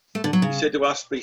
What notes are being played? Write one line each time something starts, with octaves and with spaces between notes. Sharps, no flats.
A3
D3
F#3
C#3